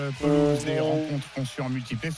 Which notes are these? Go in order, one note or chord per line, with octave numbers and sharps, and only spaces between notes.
D3
D#3